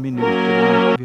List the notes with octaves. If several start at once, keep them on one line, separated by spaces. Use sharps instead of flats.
F#3 A#3 C#4 A#4